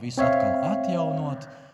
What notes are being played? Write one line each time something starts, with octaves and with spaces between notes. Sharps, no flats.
C4 C#5 E5 F5